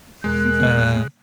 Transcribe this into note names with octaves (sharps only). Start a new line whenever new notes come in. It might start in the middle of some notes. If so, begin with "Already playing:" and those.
E2 B2 G#3 A#4 F#6